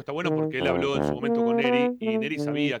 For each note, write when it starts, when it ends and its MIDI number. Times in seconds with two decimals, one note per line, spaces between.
0.24 0.46 51
0.60 0.81 41
0.94 1.11 38
1.22 1.64 58
1.64 1.90 59
2.01 2.23 57
2.34 2.67 50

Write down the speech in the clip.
está bueno porque él habló en su momento con Neri y Neri sabía